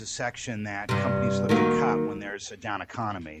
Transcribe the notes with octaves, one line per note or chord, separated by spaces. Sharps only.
G2 C3
D#3 F#3 A#3